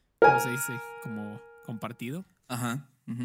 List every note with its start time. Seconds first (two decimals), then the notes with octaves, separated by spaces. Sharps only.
0.22 A#4 G#5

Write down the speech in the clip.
¿cómo se dice? Como compartido. Ajá.